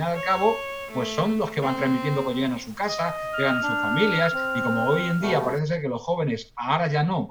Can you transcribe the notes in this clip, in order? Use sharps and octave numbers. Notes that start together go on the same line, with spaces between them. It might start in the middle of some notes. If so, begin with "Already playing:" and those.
C#5
A3
C4
D#5
F6
D4
C4
B2 G3 A3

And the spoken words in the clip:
al cabo pues son los que van transmitiendo cuando llegan a su casa, llegan a sus familias, y como hoy en día parece ser que los jóvenes, ahora ya no,